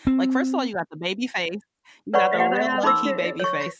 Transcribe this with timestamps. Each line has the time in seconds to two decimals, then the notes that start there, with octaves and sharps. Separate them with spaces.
0.07 C4
2.14 B4 C#5 D5 F#5 B5 C#6
2.38 G4 F#5
2.83 D#4 B5 C6 D6 E6
3.40 C#5 C#6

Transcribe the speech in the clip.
like, first of all, you got the baby face. You got the and real low key baby face.